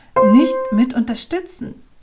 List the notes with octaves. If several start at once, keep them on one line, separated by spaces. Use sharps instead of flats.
C5